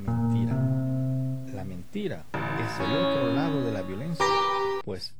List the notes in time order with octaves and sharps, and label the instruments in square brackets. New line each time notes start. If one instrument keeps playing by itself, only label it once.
[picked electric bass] A#2
C3
[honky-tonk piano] A1
[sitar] C#4
[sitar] G4 [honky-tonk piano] B4 [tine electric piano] A#5 D6 A#6